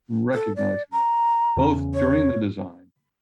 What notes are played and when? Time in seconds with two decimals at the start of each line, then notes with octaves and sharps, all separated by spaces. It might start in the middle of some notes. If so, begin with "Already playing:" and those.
0.34 A4
0.56 D5
0.92 A#5
1.57 E2 C#3 C#4
1.94 C#5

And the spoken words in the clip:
recognizing that, both during the design,